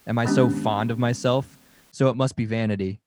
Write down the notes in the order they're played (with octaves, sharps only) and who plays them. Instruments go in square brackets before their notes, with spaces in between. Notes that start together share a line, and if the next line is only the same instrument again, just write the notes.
[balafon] D#3 G#3 B3 C#4 D4 G4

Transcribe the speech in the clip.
Am I so fond of myself? So it must be vanity.